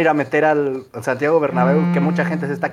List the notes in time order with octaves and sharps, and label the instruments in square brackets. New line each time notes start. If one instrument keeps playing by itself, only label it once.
[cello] F3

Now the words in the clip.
ir a meter al Santiago Bernabéu, que mucha gente se está